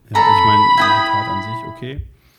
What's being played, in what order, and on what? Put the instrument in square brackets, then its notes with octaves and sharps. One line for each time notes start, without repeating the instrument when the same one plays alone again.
[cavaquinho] A4 A#5 [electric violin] B5
[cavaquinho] E4 G5 D#6